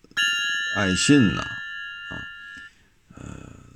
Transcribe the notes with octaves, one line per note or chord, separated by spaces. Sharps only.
F6 G#6 A6 F7 F#7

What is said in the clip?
爱信呐，啊，呃，